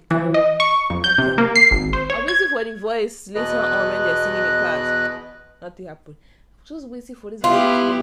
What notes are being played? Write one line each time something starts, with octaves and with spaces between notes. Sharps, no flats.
E3
D#5
C#6
F2
G6
C3
A#3
C7
G#1
C5
C#5
G#6
E2 B2 B4 D#5 F#6
B3 E4 F4 G4